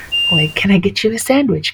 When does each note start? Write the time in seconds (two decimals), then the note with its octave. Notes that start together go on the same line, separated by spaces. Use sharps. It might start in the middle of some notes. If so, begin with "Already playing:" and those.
0.12 F7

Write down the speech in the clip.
Like, can I get you a sandwich?